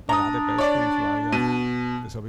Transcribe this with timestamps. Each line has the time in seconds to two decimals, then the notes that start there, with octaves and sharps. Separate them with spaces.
0.09 D4 A#5 D#6
0.58 C#5 D5
1.32 B2 D#7